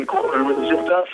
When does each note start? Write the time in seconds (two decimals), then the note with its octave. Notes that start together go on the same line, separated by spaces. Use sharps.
0.22 A#4
0.33 G#4
0.58 E4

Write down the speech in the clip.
the courtroom. It was just us